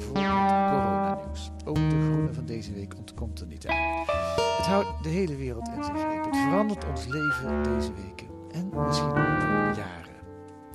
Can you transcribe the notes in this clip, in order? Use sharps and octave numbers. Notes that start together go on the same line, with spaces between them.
G3
D#3
E4 G#5
D5 E5
A#4
A#3
D4
D#4
C#4
D#2
F6
D2
D#2 D3
A#1 D#3 G4 F#6
G#3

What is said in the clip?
vol met coronanieuws. Ook de Groene van deze week ontkomt er niet aan. Het houdt de hele wereld in zijn greep. Het verandert ons leven deze weken en misschien nog wel jaren.